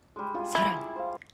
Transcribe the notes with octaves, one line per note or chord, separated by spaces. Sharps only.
G3 G#3
G3 F4 G#4
E4
C5 F5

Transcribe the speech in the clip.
さらに